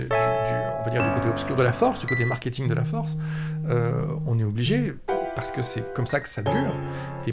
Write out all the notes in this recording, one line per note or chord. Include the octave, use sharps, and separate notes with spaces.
A4 C#5 E5 G#5
G1 C#4 E7
B6
D#3
D3
E4 F4 G4 B4 F#5 G5
A#6
F2 C#3 A4 C#5 G#5 G7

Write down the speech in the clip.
du, du, on va dire du côté obscur de la force, du côté marketing de la force, euh, on est obligé, parce que c'est comme ça que ça dure, et